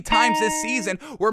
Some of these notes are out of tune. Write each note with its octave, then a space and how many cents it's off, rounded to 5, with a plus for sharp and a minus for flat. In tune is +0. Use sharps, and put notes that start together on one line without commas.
D#4 +0 A#5 +0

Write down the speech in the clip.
times this season where